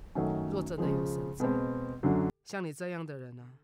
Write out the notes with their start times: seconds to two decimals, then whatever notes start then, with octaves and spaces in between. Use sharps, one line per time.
0.15 F#2 D#3 F#3 A3 C#4
0.78 C#3 F3 G#3
1.40 B2 G#3 C4
2.03 F#2 D3 F#3